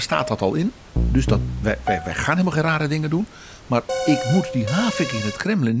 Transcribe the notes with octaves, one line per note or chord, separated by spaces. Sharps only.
D#5
A#1
B1
F#5
C5 F#5
C#5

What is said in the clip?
staat dat al in. Dus dat, wij, wij, wij gaan helemaal geen rare dingen doen. Maar ik moet die Haviken in het Kremlin